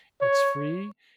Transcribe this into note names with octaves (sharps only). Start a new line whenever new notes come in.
C#5